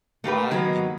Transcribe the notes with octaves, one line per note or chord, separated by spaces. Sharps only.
A3 A#3 G4 B4
D#3 F#3 G#3 A#3 B3